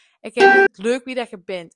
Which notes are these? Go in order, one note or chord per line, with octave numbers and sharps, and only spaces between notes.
G4